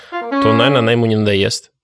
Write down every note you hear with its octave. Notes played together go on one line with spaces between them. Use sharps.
F4
A#3
C#4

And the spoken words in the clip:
то, наверное, она ему не надоест.